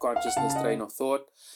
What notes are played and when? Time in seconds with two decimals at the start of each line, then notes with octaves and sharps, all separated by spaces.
0.16 F5
0.27 F#5
0.37 C#3 F5 A5
0.50 A5
0.55 D#5 F#5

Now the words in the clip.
consciousness train of thought.